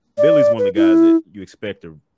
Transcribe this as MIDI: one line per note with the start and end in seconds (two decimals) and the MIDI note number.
0.18 0.52 74
0.58 0.69 71
0.76 1.16 64